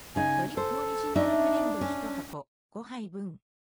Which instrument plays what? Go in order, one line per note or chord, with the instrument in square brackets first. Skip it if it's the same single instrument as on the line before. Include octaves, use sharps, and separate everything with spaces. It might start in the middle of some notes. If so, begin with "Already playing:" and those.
[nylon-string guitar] C#3 D#4 [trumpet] G#5
[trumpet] A4 [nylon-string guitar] C5
[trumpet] D4 [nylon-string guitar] D#4 D5 E5
[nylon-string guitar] C#4